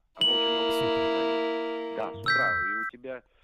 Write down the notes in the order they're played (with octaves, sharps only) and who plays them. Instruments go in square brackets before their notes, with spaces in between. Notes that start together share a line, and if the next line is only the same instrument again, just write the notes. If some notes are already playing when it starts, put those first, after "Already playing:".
[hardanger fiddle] A#3 E4 [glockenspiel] F#7
[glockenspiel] E6 G6 B6